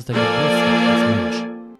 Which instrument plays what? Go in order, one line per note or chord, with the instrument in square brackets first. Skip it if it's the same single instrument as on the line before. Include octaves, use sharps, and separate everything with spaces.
[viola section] F3 A#3 A4 D5 G#5